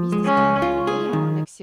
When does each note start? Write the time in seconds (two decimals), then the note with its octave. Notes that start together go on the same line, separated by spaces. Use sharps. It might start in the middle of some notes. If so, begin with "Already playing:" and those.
Already playing: F3
0.12 G#3
0.25 C#4
0.37 C#2
0.62 F4
0.87 G#4
1.13 D#3